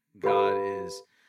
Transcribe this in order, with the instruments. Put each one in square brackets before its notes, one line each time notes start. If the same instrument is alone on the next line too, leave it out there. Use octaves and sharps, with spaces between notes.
[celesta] G4 A4 B4 F5 B5